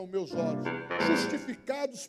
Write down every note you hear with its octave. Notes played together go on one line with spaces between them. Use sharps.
C3 G3 A#3 D4 F4
E2
F2
E2 A2 G3 C4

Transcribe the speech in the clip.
os meus olhos. Justificados,